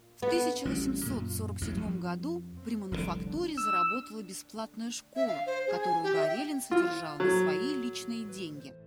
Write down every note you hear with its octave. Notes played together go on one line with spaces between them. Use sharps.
B3
A1 D2 G3 C#4
F#2 A#2
A1 E2 G2 F#3
F2
F1 C2 G#2 D3
E6
E5
F5
C5
G#4
G#5
G4
E5
G5
F4
F#3